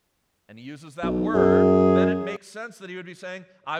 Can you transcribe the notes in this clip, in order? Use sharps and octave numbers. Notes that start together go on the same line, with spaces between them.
B1
F#2 G#4